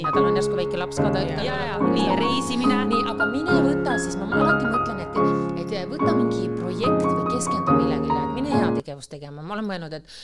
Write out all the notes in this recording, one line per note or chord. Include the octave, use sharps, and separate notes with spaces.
D#6
C#2 C#3 G#3 C#4 C#6
D#2 C#3 G#3 D#4
G#2 F3 A#3 C#4 C#6
G#5
A#5
C#6
G#2 G#3 C#4 D#6
D#6
F6
C#2 C#3 F3 C#4 F6
G#6
C#2 C#3 G#3 D#4 F6
D#6
F6
F6
D#6
C#3 F3 G#3 C#6
A#2 G#3 C#4 C#6
F2 C#3 G#3 D#4 D#6
C#6
D#6
C#6
D#2 C#3 A#3 C#4 D#6
A#5
A#2 G#3 C#4 G#5